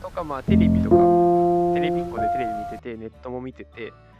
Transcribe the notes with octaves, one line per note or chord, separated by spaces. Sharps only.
F1
F3
F5